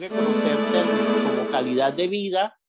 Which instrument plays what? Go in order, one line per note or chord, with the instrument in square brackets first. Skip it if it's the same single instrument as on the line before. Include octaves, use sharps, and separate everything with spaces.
[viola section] G#3 A3 B3 E4 D5